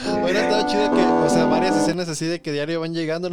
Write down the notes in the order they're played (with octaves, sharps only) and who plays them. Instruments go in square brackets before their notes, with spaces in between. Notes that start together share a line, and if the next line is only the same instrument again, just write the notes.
[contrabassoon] F2 [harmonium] G#3
[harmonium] B3 D4
[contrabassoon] E2
E1
G#2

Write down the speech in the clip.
Hubiera estado chido que, o sea, varias escenas así de que diario van llegando en